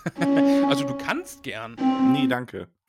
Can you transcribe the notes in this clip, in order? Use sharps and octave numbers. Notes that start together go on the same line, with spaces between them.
C#4
C4